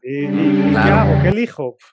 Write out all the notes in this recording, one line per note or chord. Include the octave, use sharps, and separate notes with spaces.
C#3 G3 D4
E2 C#3 G3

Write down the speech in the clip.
¿Y, mm, y, qué hago? ¿Qué elijo?